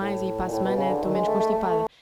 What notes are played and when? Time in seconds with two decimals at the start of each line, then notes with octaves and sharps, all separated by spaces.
0.02 A2
0.48 A#2
0.52 A2
0.64 B2
0.77 C#3
0.89 D3
1.03 D#3
1.14 G#3
1.28 A3
1.40 A3
1.52 A3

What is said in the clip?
mais e para a semana estou menos constipada.